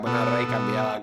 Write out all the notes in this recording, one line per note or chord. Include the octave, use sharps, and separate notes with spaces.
B2 B3 A4
B2 B3